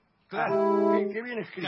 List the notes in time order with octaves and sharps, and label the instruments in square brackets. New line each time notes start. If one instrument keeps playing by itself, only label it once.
[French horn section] G#3 G4 [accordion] E4